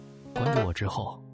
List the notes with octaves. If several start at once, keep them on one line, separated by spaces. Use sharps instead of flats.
B3
A#3
G3 A3